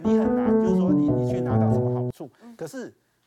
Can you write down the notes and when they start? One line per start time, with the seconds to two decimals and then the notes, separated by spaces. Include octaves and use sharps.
0.05 A3
0.25 B3
0.46 A3
0.67 F#3
0.87 D3
1.08 B2
1.29 B2
1.50 A2
1.71 B2